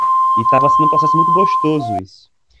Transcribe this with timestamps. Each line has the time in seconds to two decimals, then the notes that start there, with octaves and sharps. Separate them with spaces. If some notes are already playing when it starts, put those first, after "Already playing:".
Already playing: C6
0.44 C6
1.79 F5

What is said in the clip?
e estava sendo um processo muito gostoso isso.